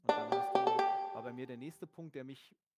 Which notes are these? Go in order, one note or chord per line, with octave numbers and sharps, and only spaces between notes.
D4
G4
G4
A4
G4